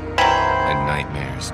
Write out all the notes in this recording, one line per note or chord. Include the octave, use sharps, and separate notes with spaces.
E3 F#3 C5 G5 A#5 B5 G#6